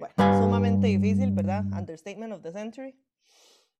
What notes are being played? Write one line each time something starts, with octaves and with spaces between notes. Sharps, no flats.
G2 G3 B4 F5 G#5